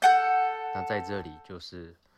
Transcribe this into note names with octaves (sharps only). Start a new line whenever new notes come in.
A4 F#5 G6